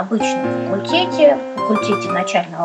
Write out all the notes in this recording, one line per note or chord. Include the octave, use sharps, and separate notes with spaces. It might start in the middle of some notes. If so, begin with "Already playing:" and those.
C4 G#5
A#2
A#2
C4 A#5
C4
C4
G3 C6
D6
A#2
D6
G3
D#6